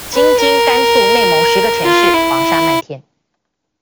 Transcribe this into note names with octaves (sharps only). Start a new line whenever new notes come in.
B4
A#4
F4
E4